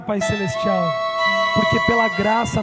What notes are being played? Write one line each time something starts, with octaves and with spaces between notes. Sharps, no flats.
E5 A5
C#6
B5
F5